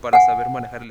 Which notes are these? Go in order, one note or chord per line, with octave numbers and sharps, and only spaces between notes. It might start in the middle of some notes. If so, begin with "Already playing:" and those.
F#5 G#5